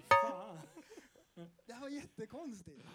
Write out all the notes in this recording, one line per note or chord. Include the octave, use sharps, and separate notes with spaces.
C#5 A#5 D#6 A6 C#7